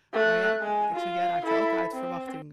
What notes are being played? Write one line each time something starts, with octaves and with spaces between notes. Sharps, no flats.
A3 F#6
G#3 G#5
F4 F5
E4 A4
C4